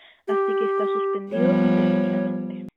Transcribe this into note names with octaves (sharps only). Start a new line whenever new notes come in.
G4
F3 G3 B3 C#5